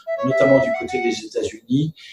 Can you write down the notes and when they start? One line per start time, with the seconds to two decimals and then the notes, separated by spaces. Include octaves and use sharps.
0.07 E5
0.17 C#5
0.29 E5
0.74 F#5
0.88 F#5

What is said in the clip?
notamment du côté des États-Unis,